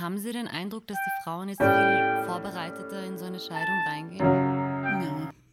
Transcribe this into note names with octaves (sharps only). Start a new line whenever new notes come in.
G5
A2 G3 C#4 G5
A5
F#2 C#3 F#3
G5